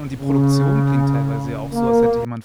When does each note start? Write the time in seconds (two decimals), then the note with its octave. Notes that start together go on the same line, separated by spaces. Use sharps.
0.20 C#3
1.73 A#3